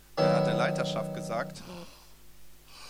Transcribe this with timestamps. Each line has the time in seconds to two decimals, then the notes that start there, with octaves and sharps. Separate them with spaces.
0.18 D#3 F#3 B3 E4